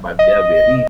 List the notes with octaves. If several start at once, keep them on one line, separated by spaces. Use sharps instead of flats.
D#5